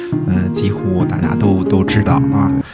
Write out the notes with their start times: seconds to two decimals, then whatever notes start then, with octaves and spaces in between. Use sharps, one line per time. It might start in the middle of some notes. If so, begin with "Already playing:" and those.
Already playing: F4
0.12 D#3
0.34 A#3
0.56 G#4
0.78 F4
1.00 D#3
1.23 A#3
1.44 C#4
1.66 G#3
1.87 D#2
2.09 C#3
2.32 C#4